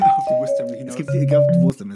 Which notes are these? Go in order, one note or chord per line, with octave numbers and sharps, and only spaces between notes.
G5
D#5
C#5
C#3
D5
F3